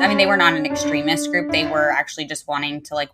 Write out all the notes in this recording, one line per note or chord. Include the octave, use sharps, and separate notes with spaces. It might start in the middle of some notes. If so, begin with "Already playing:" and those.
Already playing: C#4
D4
E4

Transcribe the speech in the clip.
I mean, they were not an extremist group; they were actually just wanting to like